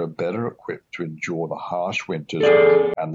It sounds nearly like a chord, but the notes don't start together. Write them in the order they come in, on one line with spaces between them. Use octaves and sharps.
A4 D5 G#4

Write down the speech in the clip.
are better equipped to endure the harsh winters and